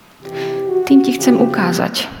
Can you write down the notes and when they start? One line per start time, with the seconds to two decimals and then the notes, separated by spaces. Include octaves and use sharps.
0.20 F2 C3 E3 G4
0.67 F#4
1.14 E2 C#3 F3 G4